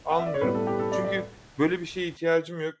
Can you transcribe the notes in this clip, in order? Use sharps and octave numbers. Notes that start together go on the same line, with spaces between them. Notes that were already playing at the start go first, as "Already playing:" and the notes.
F#5
E5
D5
C#5
A2 G3 B3 B4
A4
G4
A4
D5
D5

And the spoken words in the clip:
almıyorum. Çünkü böyle bir şeye ihtiyacım yok.